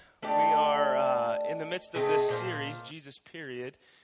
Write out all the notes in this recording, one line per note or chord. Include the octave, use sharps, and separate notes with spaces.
A3 D4 D#4 G4
G#3 A3 C4 D#4
A#2 C5 F5